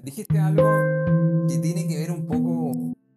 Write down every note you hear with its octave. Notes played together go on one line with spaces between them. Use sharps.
D#3
C5
E3
B3